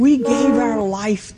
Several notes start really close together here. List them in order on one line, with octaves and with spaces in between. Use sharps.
A#4 C#4 D4